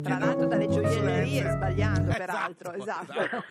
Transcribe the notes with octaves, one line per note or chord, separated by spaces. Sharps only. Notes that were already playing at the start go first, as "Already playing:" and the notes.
Already playing: D3
C4
E3 C#5
E3
G#3
G2
C#3 D#5
C#3
F3
C#3
G#1 E5
G2
G2
D#3